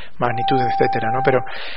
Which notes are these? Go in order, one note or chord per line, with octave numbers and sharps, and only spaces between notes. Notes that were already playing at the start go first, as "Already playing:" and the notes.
G5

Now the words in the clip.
magnitud, etcétera, ¿no? Pero